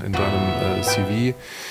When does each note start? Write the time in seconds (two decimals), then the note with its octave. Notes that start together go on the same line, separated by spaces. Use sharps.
0.13 F2 A#2 E3 B3 F#4 E5
0.87 G#2 B4 G5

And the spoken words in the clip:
in deinem äh, CV,